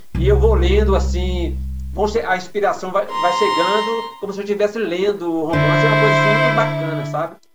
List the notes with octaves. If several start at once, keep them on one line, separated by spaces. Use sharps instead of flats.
C2 G3
A#5 C6
D3 E4 C5